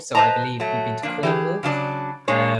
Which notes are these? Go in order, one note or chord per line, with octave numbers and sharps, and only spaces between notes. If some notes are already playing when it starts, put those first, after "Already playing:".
B4 C5 D#5 A5 A#5
F#3 A3
F3 A#3 D4
E3 G4 G#4
C#3 F#3 D4 D5
G#3 D4 C#5